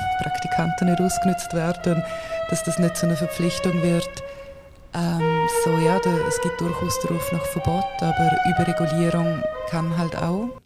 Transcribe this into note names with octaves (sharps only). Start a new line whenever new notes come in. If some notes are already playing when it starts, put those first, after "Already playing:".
Already playing: F#5
F#5
F5
E5
E5
D#5
C#5
A#4
A#4
B4
C5
C#5
G5
F#5
D#5
C5